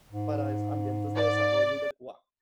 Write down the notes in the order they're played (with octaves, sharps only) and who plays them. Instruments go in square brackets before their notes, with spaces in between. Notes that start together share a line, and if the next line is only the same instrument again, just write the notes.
[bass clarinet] G#2
[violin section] D5